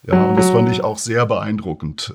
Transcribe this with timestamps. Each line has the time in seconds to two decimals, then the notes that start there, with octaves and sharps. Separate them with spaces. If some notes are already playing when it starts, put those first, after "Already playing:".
0.12 F#3
0.37 F#3